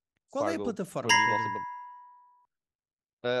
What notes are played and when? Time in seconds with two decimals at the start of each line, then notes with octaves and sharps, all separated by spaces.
1.09 A#5 B5 G#6 A#6 C7